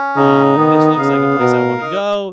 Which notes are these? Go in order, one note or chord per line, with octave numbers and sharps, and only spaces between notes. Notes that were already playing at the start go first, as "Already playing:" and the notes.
Already playing: C#4
C#3 D#4
D#3 B3
C#3 F5
B2 A#4
D#4